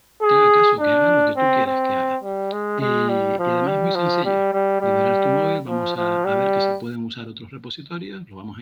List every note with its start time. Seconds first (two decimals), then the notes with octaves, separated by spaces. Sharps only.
0.22 G#4
0.80 D4
1.37 C4
1.66 C4
2.23 G3
2.52 G#3
2.81 G#3
3.09 G3
3.38 F3
3.67 G3
3.95 F3
4.25 G3
4.53 G3
4.81 G3
5.67 F3
5.97 F3
6.25 G3